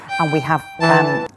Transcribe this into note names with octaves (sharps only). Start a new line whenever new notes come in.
G5
E3 A5